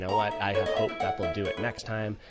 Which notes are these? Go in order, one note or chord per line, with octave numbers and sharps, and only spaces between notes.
A#5
D#4
E5
B4 C#5
D#5
E5
E4
F#5
E4 E5
C#5
B4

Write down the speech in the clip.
know what? I have hope that they'll do it next time.